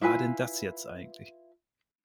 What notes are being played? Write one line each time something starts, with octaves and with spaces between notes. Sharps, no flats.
E4 F4 B4 G#5